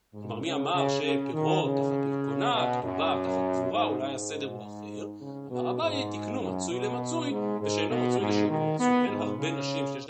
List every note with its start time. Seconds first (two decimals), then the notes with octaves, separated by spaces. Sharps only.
0.14 G#2
0.44 C#3
0.74 C#3
1.03 C#3
1.34 D#3
1.63 C#3
2.53 B2
2.83 F#2
3.72 G#2
4.02 G#2
5.21 C#3
5.51 B2
5.81 G#2
6.40 F#2
6.71 B2
7.30 G#2
7.60 G#2
7.90 B2
8.20 G#2
8.50 D#3
8.80 B3
9.09 G#2
9.38 C#3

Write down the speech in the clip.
כלומר, מי אמר שפירות תחת פרקונה, כתובה תחת קבורה, אולי הסדר הוא אחר? אמר אביי, תקנו מצוי למצוי, ושאינו מצוי לשאינו מצוי. אין הרבה נשים שיש